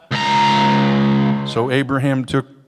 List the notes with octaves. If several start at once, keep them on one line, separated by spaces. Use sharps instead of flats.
C#2 A#5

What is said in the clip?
So Abraham took